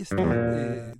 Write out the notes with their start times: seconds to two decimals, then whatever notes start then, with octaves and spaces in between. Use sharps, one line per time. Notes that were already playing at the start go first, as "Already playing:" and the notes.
0.11 G2
0.18 F#3
0.24 E2
0.31 A#2